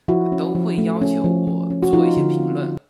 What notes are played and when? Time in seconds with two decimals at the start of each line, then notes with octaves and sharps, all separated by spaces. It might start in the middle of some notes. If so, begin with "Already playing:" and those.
0.08 F3 E4 F#4
0.32 C#4
0.55 F3
0.78 A3
1.02 C#4
1.24 F3
1.47 F3
1.70 C#4
1.83 F#4
1.93 F3 D#4 F4
2.17 D3
2.39 C4